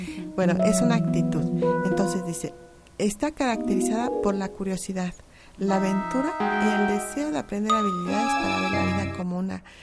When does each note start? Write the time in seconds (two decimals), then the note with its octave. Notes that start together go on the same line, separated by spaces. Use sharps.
0.08 D#4
0.43 F#3
0.59 E5
0.80 E3
1.07 B3
1.39 F3
1.62 B4
1.92 F4
3.52 A#3 B3 D#4 G4 D#5 F5
3.66 G#3 B3 E4 F#4
3.81 F5
3.99 D4 A#4 B4 G#5
4.13 G#4 D5
5.68 D#4 E5
6.40 G#3 F#4 G5
7.70 D5 D#6
8.08 C#4 G#5 D6 E6
8.37 E4 F5
8.73 F#2 C3 E4 D5 D#5 C7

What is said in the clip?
Bueno, es una actitud. Entonces dice, está caracterizada por la curiosidad, la aventura y el deseo de aprender habilidades para ver la vida como una,